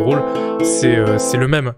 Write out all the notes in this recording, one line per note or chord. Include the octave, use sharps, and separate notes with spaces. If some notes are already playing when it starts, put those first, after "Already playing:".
Already playing: E3 A3 B4
C4
A3
E3
E3
C4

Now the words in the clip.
rôle, c'est euh, c'est le même.